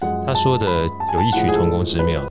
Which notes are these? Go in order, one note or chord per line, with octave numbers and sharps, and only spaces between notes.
F#2 F3 G#3 F#5
A5
B5
A5
G#5
A5
A2 F3 G#3 F#5
G#4
A4
B4